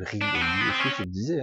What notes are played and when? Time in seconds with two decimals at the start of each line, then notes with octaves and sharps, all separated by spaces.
0.22 D4
0.35 B3
0.41 C4
0.61 B3
0.70 C4
0.80 C#4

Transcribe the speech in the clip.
riz, de lit, ce que je disais,